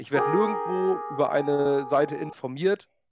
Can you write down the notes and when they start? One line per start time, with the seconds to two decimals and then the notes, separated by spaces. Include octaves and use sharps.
0.14 G4 G#4 A#4 A#5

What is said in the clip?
Ich werde nirgendwo über eine Seite informiert,